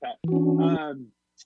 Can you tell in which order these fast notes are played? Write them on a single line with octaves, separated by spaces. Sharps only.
E3 F#4 C#4 D4